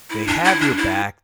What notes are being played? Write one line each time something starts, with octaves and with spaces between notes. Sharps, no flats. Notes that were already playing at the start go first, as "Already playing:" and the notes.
E4
D4
E4
D4
E4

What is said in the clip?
They have your back.